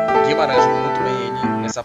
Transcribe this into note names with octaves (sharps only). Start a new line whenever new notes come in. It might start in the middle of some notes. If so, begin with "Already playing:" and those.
Already playing: E3 A3 E5 G5
G4
A3 A4
B4
C3 A4
G3
A2